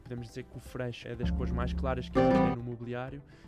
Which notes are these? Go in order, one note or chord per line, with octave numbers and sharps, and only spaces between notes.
F1 C#2 F3
A1 C3 E3 G4 D5
G3 B3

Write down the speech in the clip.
Podemos dizer que o freixo é das cores mais claras que existem no mobiliário